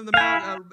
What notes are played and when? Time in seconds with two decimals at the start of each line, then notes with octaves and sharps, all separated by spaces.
0.14 F5
0.17 G#5
0.21 E4